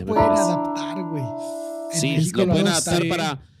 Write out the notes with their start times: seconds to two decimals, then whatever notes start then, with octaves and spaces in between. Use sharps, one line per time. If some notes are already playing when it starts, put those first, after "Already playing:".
0.15 D4 E4 A#5